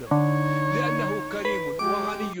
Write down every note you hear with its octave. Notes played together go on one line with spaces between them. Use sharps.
D3 D#4 C#5
B4
G#3 G4 D6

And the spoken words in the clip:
له. لأنه كريم وغني